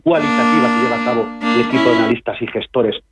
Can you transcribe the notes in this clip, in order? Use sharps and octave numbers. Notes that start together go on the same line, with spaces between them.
A#3 D4
A#3 D4
C#4 E4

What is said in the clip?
cualitativa que lleva a cabo el equipo de analistas y gestores